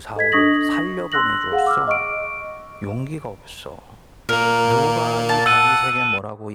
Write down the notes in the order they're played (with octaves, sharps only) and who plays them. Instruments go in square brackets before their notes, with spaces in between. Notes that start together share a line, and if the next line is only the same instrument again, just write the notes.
[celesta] A4 D#5 G#6 B6
D4 C#6 D#6 A#6 F#7
C6 E6 F#6 A#6 F#7
G#4 F5 F#5
D6 E6 F6
D#5 C#6 D7
[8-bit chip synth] A#2 A#3 [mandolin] A#4
[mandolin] A5
[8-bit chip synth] F#5 [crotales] E6 F#6 D#7